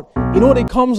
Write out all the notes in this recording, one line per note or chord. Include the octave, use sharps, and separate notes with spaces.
B1
B1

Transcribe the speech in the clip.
it. You know what He comes